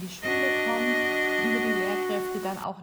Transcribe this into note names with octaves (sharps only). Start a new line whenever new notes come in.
D4 F#4 D#5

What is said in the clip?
die Schule kommt, über die Lehrkräfte dann auch